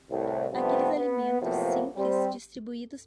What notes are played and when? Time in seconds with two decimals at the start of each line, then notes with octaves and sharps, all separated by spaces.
0.10 C2 A2
0.53 G2 C3 F3 A3 B3 C4
0.97 B3
1.42 A2 C3 F3 F#3 A#3 B3
1.96 G3 C4